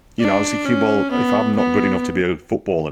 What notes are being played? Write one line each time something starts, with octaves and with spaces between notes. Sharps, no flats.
D4
C#4
B3
B3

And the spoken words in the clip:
You know, I was thinking, well, if I'm not good enough to be a footballer